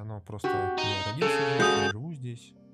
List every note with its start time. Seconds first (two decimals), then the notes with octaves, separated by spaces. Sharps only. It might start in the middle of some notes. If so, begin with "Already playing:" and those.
0.44 F#4 G4
0.78 D#4
1.22 C#3 A4
1.60 G#3 F#4 D#6 G6